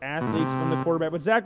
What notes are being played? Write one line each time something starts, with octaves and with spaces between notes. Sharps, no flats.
B2
A2
G#2
C3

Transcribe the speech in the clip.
athletes than the quarterback. But Zach